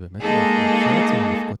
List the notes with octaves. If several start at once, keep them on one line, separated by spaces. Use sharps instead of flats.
G#3 A#3 D#4 G#4 A4